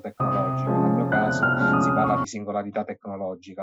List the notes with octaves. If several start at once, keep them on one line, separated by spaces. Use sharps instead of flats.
C3 D#6
F3 G#3 C#4
C3 F#6
F6
F3 G#3 C#4
D#6
C#6